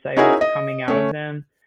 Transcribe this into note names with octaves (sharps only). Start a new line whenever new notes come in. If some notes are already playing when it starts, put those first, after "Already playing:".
C#4 D#4 E4 F#4 G#4 A#4
D#5
A3 C#4